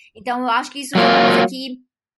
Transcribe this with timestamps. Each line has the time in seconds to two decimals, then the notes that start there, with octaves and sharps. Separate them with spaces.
0.95 F#3 A#3 F4